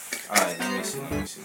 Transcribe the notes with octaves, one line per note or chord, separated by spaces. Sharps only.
D4 E4 B4 D5
A#6 E7
B3 C5 A#5 C7
G3 A3
C#3
D2 G2 D3 A3 G#5 B6